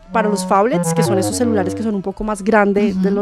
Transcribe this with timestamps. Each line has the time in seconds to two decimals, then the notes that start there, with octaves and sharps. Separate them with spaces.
0.06 F#3
0.72 F3
0.84 E3
0.95 E3
1.05 A#2
1.14 A2
1.23 G#2
1.31 F#2
1.39 G2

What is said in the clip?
para los phablets, que son esos celulares que son un poco más grandes de lo